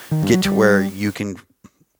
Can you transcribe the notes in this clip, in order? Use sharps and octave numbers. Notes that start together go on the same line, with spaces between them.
D#3
G2
F#3
G3